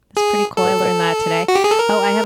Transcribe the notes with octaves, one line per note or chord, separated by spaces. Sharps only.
G#4
A4
F#4
G4
G#4
A4
A#4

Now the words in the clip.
That's pretty cool. Perfect. I learned that today. Oh, I have